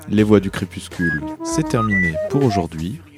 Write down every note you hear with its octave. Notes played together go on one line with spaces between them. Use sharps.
G#6
D#4
E4
D#4
D#6
B6
D#5
G4
F5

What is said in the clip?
Les voix du crépuscule, c'est terminé pour aujourd'hui.